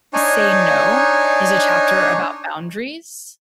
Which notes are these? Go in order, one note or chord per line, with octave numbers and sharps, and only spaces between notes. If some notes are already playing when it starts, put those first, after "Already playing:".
D4 D#4 C#5 G#5